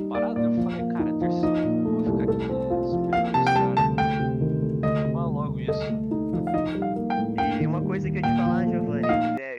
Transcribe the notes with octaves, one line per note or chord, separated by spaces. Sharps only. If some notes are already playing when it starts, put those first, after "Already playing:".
Already playing: G3 D#4
A#3 D5
A#2 D5
F3
A#3
D#4
F3
D#4 D#5
A#2
A3
C2
A4
C4
F4
F3
A#3 F5
C3 A5
G5
G3 A5
D2 A5
D2 G5
C3
D#3
D2
D2 D#5
C3
G3
D2
A4 D#5
A3
D#4
F3
F5
D#4 D#5
G3
F5
A#3
G5
A2
A#3 G5
D#3
G3
D#2
A#2 G5
F3
A3
A#2
D#5
D#4 F5